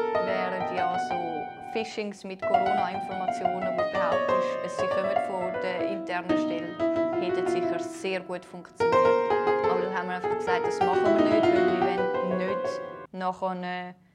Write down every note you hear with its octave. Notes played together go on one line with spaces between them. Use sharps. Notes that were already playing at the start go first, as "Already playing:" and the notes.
Already playing: A4 A#4
D#5
E5
G5
F#5
F#5
G5
E5
F5
F#5
G5
G5
F#5
F5
F5
E5
D#5
D5
C#5
C5
C#5
D5
E5
F5
E5
B4
E4
D#4
E4
E4
F4
F#4
F4
E4
A#4
C5
A#4
G#4
G#4
A4
G#4
A4
A#4
G#4
G4
F#4
E4
D#4
E4
F4
F#4
F#4
G4
B4
C5
C#5
C5
C#5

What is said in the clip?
wären ja so Phishings mit Corona-Informationen, wo behauptet, sie kommen von der internen Stelle, hätten sicher sehr gut funktioniert. Aber da haben wir einfach gesagt, das machen wir nicht, weil wir wollen nicht nachher